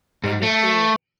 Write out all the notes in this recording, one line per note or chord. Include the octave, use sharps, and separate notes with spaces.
G#2
A3